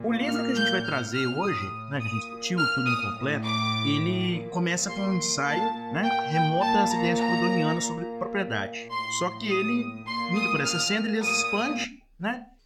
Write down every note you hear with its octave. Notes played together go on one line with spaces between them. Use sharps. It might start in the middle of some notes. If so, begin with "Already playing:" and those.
Already playing: A#2
F6
G6
A2 F6
F6
D#6
A#2 D#6
F6
D#6
A2
D6
A#2
C6
A#2 A5
G5
G5
A#2 A5
A#5
A#5
A#2
A2 C6
D#6
A#2 C6
D#6
F6
A#2 D#6